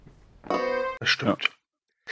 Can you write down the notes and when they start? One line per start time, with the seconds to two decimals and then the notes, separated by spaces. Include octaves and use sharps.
0.50 B3 F#4 C5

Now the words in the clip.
Das stimmt.